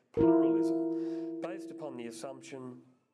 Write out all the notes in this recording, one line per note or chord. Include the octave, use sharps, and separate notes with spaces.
E4 F4 A#4